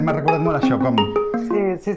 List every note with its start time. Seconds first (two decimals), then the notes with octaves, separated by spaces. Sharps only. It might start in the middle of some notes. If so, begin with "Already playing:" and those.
Already playing: A#3
0.10 G#4
0.28 G#4 G#5
0.46 G#4
0.63 C4
0.81 C4
0.98 G#4 A#5
1.16 G#4
1.34 A#3
1.51 F4